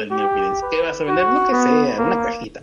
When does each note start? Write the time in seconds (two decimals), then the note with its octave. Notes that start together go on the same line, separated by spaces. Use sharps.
0.11 G4
0.62 B4
1.08 F#4
1.52 B3
1.98 A#3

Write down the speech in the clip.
del niño Fidencio. ¿Qué vas a vender? Lo que sea, una cajita.